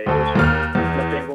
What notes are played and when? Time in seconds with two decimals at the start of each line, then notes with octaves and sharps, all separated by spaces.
0.06 D2 A4
0.35 D#2 F6
0.75 E2